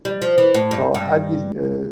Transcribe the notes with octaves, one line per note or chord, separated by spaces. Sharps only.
G3
F3
E3
A2
G2
G2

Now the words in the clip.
تا حدی